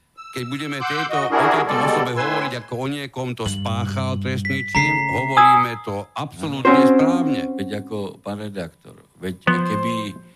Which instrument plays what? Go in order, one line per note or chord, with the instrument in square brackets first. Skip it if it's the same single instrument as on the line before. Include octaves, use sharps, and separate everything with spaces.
[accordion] E6
F#5 C6 D6 E6 F#6 G6
F#4 D#5
G3 D4 E4 F#4 G#4 A#4
B2 G3 G#3 A4 D5
A2 B4 G#5 C6 E6
[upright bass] G2 [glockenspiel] F#7
[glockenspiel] B6
[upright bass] C#3 A3 [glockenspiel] A#5 B6 C7
[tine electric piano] G#5 E6 G#6 [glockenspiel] D#6
[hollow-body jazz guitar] C4 C#4 F#4 C5
[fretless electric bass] F3 [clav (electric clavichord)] B3 [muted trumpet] C5